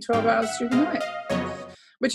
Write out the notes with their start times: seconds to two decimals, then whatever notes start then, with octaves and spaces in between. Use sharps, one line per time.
0.13 G#2 D#3 G3 C4 F5 G5
0.42 E5 F#5
0.71 B2 G#3 C4 D#5 F5
1.00 D#5 F5
1.30 F2 C#3 F#3 B3 C#5 D#5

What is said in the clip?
twelve hours through the night, which